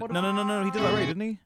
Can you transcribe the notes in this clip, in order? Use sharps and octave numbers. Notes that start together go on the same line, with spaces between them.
C4
F2 B2 A3 F#4 G#4 E5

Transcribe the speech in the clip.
What No, no, no, no. He did that right, didn't he?